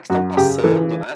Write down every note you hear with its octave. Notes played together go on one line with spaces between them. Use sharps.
F#2 F#4
C#3 G4
E3 A4